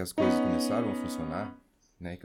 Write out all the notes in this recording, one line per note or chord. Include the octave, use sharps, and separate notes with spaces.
B3 C#4 D#4